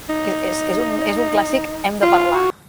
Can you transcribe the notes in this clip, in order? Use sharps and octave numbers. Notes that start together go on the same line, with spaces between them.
D#4
F4
F#4